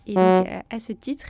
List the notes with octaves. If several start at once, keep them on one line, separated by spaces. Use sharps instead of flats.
F#3